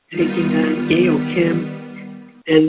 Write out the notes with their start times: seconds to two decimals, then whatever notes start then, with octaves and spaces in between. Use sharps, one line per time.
0.11 D#3 G3 B3 D#4 F4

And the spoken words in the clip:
taking on Gail Kim and